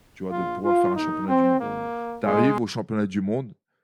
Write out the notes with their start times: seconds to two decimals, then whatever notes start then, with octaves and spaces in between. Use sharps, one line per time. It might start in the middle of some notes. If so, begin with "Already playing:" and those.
0.31 A#1 A#2 F4
0.64 F4
0.96 D#2 D#3 D#4
1.29 C4
1.60 G#1 G#2 D#3 A#3
2.24 C2 A#2 G#3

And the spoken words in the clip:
tu vois, de pouvoir faire un championnat du monde. Tu arrives au championnat du monde,